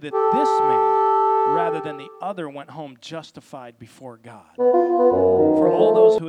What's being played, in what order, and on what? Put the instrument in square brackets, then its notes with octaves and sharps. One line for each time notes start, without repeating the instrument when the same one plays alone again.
[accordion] G4 A4
[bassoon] B3
F4
B3
F#2
D#3
F3
A3
A3